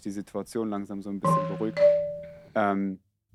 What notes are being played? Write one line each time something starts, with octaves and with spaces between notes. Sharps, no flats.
E3
D5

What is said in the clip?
die Situation langsam so ein bisschen beruhigt. Ähm,